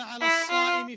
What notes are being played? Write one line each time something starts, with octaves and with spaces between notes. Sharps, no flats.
E4
F4